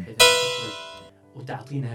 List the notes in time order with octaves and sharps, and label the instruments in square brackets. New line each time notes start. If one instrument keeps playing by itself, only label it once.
[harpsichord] B4 E5 F5 B5 C6